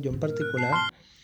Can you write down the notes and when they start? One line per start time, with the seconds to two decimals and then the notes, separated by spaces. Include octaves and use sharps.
0.10 G#2 B2
0.25 A#4
0.41 F#6
0.57 A5 C7
0.73 C6 F6 C7 G7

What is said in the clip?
Yo en particular